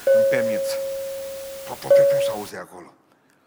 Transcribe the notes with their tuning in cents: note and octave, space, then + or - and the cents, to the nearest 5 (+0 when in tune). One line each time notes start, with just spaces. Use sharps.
C#5 -30
C#5 +10